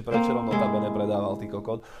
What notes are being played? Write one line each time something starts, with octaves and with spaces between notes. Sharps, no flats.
A#3 C4 C5
C3 G#3 E4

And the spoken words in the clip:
prečerom notabene predával, ty kokot.